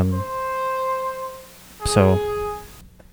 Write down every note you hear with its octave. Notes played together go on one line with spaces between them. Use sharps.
C5
G#4